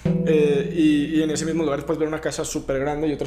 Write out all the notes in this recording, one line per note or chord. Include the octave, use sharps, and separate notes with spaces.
E3 F#3